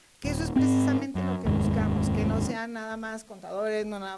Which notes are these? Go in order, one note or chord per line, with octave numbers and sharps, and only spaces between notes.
D#1
G#2 C4
F#2
F1 D#2 G#2